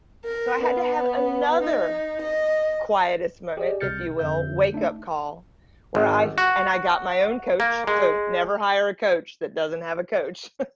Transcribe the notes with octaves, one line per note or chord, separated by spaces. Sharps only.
A#4
B3
D#4
D#5
G4 G#4 D5 D#5
C2 C3 F6 G6 A6 C#7
F2 D3 E5 G6
A3 D4 D#4 E5
G#1
F#4
A#3
G#3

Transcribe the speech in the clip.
So I had to have another quietest moment, if you will, wake up call where I and I got my own coach. So never hire a coach that doesn't have a coach.